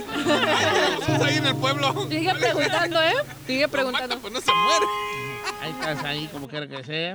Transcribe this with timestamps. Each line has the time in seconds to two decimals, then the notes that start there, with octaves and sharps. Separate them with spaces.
0.09 D#2 A3 A4 F5
0.25 A#2 D6
0.41 G5
0.58 G#2 G4 D#5 G#5
0.71 G2 F#4 D5 C#6
1.08 A#2 C#3 D#4 F#4 D#5 F5
4.48 G#4 C6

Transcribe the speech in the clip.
Estamos ahí en el pueblo. Sigue preguntando, ¿eh? Sigue preguntando. matan, pero no se muere. Ahí estás ahí, como quiera que sea.